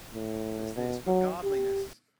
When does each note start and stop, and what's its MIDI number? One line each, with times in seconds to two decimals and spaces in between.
0.14 0.70 45
0.76 0.96 47
1.07 1.30 54
1.43 1.82 67